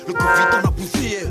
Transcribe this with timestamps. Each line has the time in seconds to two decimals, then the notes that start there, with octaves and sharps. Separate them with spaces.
0.15 A#4
0.19 F4
0.23 F#3
0.27 C5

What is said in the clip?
Le Covid en a bousillé.